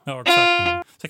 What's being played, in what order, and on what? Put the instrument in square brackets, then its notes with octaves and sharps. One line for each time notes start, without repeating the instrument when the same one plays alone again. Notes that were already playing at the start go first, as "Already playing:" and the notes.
[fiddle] F4